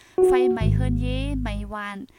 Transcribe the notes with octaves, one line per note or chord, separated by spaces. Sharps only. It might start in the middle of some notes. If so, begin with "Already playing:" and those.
F#4
G#1